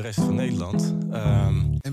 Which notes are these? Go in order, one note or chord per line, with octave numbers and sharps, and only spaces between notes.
E3 G3 B3
E3 G#3
D2 A2